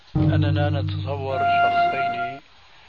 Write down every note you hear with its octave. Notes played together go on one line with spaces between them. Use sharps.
G2 D3 D#3
F5